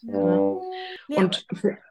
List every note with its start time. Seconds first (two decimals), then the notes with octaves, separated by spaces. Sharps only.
0.10 G2
0.52 F#4